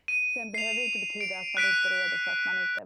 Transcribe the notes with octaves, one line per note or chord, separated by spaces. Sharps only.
D#7
C7 F7
D7
F#6 B6 D7